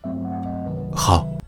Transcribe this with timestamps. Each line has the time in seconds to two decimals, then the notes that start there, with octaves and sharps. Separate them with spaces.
0.04 G2 F#3 A3 C4 E5
0.25 F#5
0.46 D#5
0.66 C2 C3 D#3 F#3 B4
0.98 E5